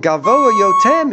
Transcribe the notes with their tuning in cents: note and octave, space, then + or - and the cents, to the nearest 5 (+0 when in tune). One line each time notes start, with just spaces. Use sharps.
C#6 -5